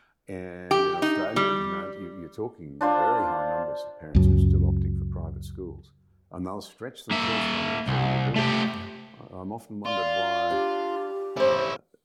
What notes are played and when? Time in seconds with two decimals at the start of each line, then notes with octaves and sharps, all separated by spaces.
0.71 G4
1.02 D#4
1.36 G3
2.81 D4 F4 C5 D5
4.15 C#2 F#2
7.11 A#3 E5
7.88 C2
8.36 A3 G4
9.86 F4 D5
10.51 D4 G4
11.36 C#4 E4 C5 D5